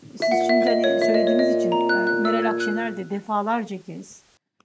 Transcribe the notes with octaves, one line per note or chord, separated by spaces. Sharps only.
E5
A#2 F#5
E5
D#5
C#5
E5
D#5
C#5
D#5
A#5
F#6
F#6
E6
G#6
F#6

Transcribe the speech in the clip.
siz şimdi hani söylediğiniz için e, Meral Akşener de defalarca kez